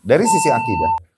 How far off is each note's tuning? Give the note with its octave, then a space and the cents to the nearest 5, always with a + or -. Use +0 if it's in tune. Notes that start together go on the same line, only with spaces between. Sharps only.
A5 +25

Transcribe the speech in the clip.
Dari sisi akidah.